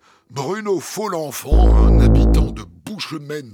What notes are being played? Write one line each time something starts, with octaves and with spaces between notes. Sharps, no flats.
A1